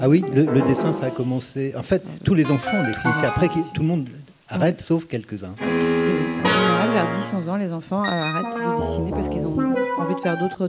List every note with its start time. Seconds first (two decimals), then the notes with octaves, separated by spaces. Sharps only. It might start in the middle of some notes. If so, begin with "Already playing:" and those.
0.22 G4
0.47 C3 D#3 A#3 B3 D#4 A4
0.60 D#3 E3 G3 A#3 C4 C#4
0.76 D#2 E3 F3 G3 A3
1.05 E4
2.44 F4
2.63 C4 F#5
2.84 G5
3.04 D4 F#5 C6 C#6
3.27 G#4
5.58 E2 C4 G#4
6.45 A#2 G#3 C#4 A#4
8.04 A#6
8.22 D#6
8.43 A#3
8.56 A#3
8.79 E2
9.10 D2
9.57 C4
9.74 B4
9.97 C#4
10.23 G5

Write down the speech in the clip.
Ah oui, le, le dessin, ça a commencé. En fait, tous les enfants dessinent. C'est après que tout le monde arrête, sauf quelques-uns. et oui en général vers 10-11 ans les enfants euh, arrêtent de dessiner parce qu'ils ont envie de faire d'autres